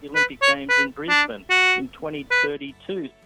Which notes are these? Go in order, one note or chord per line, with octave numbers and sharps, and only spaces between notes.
B4
C#5
B4
D4
F#4
B4